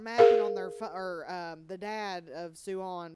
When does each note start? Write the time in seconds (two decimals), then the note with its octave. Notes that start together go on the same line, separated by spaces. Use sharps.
0.18 G#4 A#4 F5